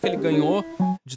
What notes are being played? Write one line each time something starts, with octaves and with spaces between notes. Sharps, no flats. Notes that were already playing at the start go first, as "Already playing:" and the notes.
A#4 C5 C#5 F5
G#3 C#4 G4 G#4
D4 D#4 G4 A#4 C#5
E4
F#3 G#5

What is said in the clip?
que ele ganhou de